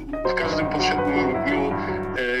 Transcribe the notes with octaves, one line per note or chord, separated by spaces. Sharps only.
D#5
F#3 C5
G2
D#5
G1
F#3 F#5
G1 B4
F#3 F#4
F#3 E4
F#3
G2
F#3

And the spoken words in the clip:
w każdym powszednim dniu, e,